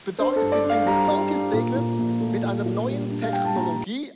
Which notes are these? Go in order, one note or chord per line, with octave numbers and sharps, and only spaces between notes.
D4 C5
A4
G2
D5
D4
F5
G3 A#5
G3
D4
A#2
A#2
A#1
A3
A#2
A#2
G3
D4
F5
G3 G5
A5
A#1 A#5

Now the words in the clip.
bedeutet, wir sind so gesegnet mit einer neuen Technologie,